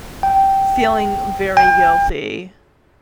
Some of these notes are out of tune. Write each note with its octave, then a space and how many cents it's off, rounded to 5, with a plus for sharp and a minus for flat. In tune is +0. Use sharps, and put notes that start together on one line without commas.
G5 -10
G5 +35